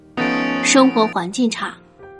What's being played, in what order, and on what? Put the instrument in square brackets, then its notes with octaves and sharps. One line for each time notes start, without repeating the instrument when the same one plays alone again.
[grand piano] F3 A3 D#4 [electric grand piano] B3 [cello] C#4 [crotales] D#6 A6 D7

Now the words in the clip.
生活环境差，